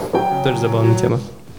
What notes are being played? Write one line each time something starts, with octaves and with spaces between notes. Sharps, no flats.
F#3 G5
C#3
F#3
F#3
F#3